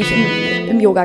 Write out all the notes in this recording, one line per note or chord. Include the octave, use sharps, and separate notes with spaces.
D3 F3 B3
E3 G#3
F3 A3
A3 C4